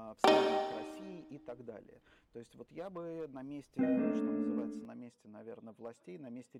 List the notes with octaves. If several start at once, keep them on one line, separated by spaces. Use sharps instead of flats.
D#4 G4
C4 B4 D#5
A3 A#3 C#4 D4 A4